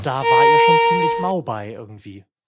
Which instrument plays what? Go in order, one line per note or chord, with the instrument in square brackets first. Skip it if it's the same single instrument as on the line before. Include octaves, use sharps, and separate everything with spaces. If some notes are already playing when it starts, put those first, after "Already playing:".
[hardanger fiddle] A#4